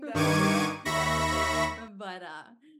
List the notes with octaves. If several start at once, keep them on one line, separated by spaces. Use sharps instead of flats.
G2 D#3 C#6 D6 G#6 D#7
D#2 E5 B5 C#6 A#6